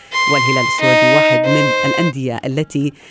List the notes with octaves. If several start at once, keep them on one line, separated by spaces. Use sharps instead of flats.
C6
D#4
C5